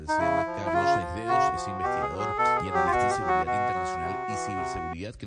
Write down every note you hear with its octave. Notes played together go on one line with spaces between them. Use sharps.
D#4
C#3 E4
F3
E4
C#3 F4
F3
C#3 F#4
F3
B2 G4
G#4
F#3
G#4
B2 A4
G#4
F#3
G4
F4
B2 F#4
G4
F#3
F#4
B2 F#4
F#3
C3
E3
C3